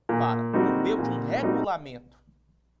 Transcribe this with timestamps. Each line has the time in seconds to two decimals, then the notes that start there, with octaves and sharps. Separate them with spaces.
0.09 A#2
0.53 G3 C4 D#4 F#4
0.98 A#2
1.43 G3 C4 D#4 F#4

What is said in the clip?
para, por meio de um regulamento,